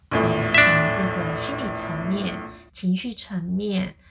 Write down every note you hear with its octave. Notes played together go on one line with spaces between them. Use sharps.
A#1 E2 A2
D4 E5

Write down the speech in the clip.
呃，从这个心理层面、情绪层面，